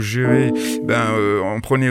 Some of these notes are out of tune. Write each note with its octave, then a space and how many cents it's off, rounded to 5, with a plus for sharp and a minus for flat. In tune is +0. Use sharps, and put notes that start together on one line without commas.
B3 +0 D#4 -35 A4 +0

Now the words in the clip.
gérer? Ben, euh, on prenait